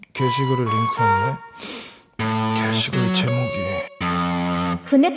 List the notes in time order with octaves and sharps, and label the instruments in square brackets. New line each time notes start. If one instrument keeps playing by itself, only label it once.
[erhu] B5
C#6
A#4
[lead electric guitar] A2
F#3
C#5
F2